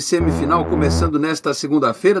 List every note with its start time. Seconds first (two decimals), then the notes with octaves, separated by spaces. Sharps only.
0.20 E2